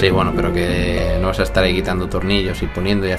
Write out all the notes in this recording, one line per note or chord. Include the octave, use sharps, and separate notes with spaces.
D#2
F3
D#2
C#5
G2